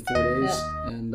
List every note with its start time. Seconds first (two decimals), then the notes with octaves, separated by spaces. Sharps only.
0.07 F#5
0.15 D#2 D#5